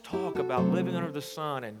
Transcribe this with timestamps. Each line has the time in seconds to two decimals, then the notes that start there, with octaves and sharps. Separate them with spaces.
0.13 E4 G4
0.35 F#4 A4
0.57 C3 F#3 A3 A4 C5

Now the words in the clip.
talk about living under the sun and